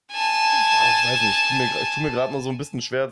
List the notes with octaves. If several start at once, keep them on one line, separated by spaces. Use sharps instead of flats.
G#5 A5